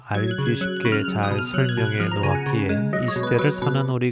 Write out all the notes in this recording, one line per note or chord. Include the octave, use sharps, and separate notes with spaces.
F#3 G#6
F#6
C#3
G#6
F#3 F#6
F#6
C#3
F6
F#3
D#6
B2
F6
F#3 F#6
G#6
B2
F#6
F#6
F3 F6
A#5
C#3 G#5
F#5
C#3
G#3
F#3 D#5
C#5
B2
B4
F#3 B4
B2 B4